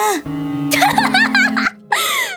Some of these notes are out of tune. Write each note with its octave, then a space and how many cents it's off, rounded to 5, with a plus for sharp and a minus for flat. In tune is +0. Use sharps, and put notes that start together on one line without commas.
D#3 +0 D4 -45
A3 +0 C4 +0